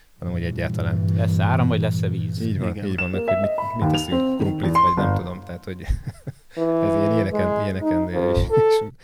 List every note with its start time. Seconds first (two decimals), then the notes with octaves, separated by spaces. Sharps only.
0.20 G2 A#2 E3
2.98 E7
3.14 A#3
3.28 E5
3.43 D#5
3.58 B5
3.82 D#2
3.94 F7
4.12 C4
4.39 D#3
4.63 E2
4.75 C6
4.98 G1
6.58 E3
7.32 G#3
7.82 D#4
8.13 F2
8.50 A4